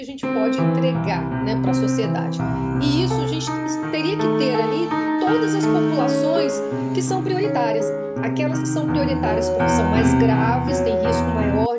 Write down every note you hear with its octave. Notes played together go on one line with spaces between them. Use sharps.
C4
E3
C2
C3
C4
E3
C2
C3
A4
D#4
D#3
A3
A4
D#4
D#3
A3
C#4
G#3
C3
D#3
C#4
G#3
C3
D#3
E2
F#3
E2
C3
E2
F#3
E2
C3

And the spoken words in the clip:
a gente pode entregar né, para a sociedade. E isso a gente teria que ter ali todas as populações que são prioritárias aquelas que são prioritárias porque são mais graves, têm risco maior